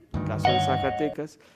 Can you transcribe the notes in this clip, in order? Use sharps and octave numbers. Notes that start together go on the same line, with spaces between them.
D2 G2 D#3
C#5 D#5 F#5